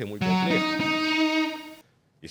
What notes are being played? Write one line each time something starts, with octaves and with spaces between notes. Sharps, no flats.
F#3
D#4
D#4